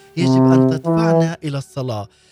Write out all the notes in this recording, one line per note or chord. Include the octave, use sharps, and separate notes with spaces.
C3
E3